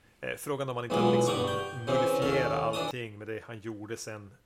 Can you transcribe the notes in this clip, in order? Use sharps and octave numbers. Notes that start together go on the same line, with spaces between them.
B1 A#2 E3 G#3 B3
G2 G3 B3 A#5 C#6 D6
G5
C#3 E3 C4
D#2 C#4 A4 F5
E3 D4 A5 D#6